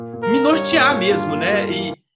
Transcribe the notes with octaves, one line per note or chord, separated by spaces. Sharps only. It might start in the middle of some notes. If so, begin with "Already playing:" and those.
Already playing: A#2
A#2
A#4
D4
G3 C#5
A#2
A#2
G2 F4
A#3
G3
E3